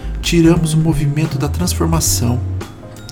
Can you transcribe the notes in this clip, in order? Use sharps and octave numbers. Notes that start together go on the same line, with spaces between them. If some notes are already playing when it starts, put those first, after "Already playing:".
G#1
G1
D#3
C#3
C3
E2
E2
F#2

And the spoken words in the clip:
tiramos o movimento da transformação.